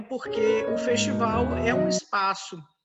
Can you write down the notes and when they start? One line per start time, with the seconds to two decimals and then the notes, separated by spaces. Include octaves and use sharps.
0.25 C#4 G#4
0.35 A#4
0.46 C#4 B4
0.57 C#5
0.67 A#3 D#5
0.88 G#2
1.09 B2
1.30 E2
1.50 B2 E5
1.72 F#3 D#5